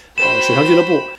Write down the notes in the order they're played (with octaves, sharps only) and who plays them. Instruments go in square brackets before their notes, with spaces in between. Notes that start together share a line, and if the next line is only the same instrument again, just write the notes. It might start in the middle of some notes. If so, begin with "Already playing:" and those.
[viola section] F#4 G5 B5 [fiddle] C5 [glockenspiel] E7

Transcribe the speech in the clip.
呃水上俱乐部。